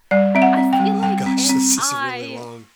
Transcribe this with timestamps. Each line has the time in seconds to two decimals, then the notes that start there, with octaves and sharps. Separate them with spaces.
0.11 G3 D5
0.35 C4 E5
0.42 F#5
0.57 C4
0.73 G5
0.80 G3
1.03 G3 G5
1.26 C4
1.49 C4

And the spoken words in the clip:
I feel like Oh like gosh, if this is really long.